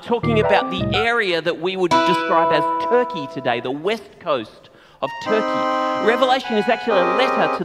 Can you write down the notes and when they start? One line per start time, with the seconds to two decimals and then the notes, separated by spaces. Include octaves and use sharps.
0.23 D#2 A#2 D#3 D6 C7
0.43 B4 D5 E5 G5 A#5
0.58 C4 D6
0.78 C2 A2 D#5
0.94 F#5 E6 F6
1.91 E4 B4
5.06 A#5
5.26 C4 D#4 G5 B5 C6
6.44 F#5 G#5 B5
6.90 C4 C#4 G4 G#4 A#4 D#5